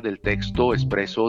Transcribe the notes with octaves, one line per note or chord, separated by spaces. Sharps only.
G#1 G3
E2
D1 C3
F#3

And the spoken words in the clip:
del texto expreso